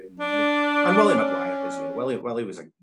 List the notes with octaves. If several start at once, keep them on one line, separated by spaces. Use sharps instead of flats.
D4
C#4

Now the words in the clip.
in memory, and Willie Maguire as well. Willie Willie was a